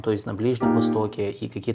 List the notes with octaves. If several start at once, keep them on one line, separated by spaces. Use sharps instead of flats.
A#2 A#3 D#4 G4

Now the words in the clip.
то есть на Ближнем Востоке, и какие